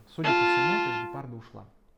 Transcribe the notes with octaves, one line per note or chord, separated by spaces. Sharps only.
F4 A5